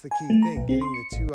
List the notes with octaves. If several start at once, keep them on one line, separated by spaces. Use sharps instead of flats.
G#5
A3
A#5
B1
C4
C6
C#7
A1